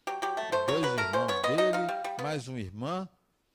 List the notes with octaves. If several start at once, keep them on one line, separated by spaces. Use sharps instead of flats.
F#3 G4
F#3 G4
A3
A3 C5
F#3 C#5
F#3 B4
A3 A#4
C#4 C5
B3 C#5
B3 D#5
D#4 D#5
D#4 F5
G3
G3
B3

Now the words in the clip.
os dois irmãos dele, mais uma irmã,